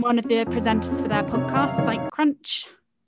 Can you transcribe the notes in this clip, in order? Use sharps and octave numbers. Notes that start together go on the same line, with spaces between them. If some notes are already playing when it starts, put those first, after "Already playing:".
C#4
F2
F2
C#4
D#3 C#5
C3 C#5
D#3 F5
D#3 C#5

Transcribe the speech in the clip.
one of the presenters for their podcast PsychCrunch